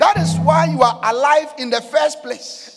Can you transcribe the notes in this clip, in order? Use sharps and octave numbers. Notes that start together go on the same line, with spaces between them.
G2 E3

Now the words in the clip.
That is why you are alive in the first place.